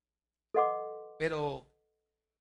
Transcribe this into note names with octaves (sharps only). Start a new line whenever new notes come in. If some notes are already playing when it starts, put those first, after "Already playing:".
A4 B4 D#5 F#5 C6 D6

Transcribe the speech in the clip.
Pero